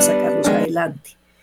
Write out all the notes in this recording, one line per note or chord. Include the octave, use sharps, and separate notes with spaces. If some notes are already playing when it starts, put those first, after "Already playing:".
Already playing: G3 B3 D4
D#3 G#3 B3 D4